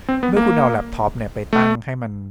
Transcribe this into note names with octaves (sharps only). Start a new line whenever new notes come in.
C4
B3
A#3
A3